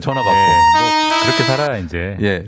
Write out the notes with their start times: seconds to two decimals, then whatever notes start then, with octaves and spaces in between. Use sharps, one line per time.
0.12 A#5
0.74 D#4
1.11 E4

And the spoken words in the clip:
전화 받고. 예, 뭐 그렇게 살아야 이제 예.